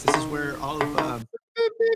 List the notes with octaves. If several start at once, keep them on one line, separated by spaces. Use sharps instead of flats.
D3
D#3
D3
D#3